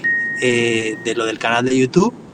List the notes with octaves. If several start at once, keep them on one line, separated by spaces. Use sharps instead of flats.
A#6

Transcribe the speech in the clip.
eh, de lo del canal de YouTube,